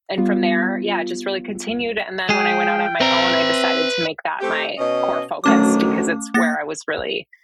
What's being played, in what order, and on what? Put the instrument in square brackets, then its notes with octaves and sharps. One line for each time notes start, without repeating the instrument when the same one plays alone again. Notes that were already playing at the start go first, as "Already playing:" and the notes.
[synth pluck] G3 B3 F4
[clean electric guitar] G#3 G#4 [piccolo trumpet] G5
[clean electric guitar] C4 [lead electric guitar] B4 A#5 [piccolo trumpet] E5
[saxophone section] A3 C4 G4
B2 C#4 D#5
[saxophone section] D2 D#3 F#3 [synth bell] A3 C#4 D6
[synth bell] A#3 A6 A#6